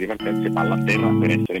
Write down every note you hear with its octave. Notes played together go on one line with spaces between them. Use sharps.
C#3 F#3 A3 E4
C#3 F#3 A3
A2 G#3 B3 E4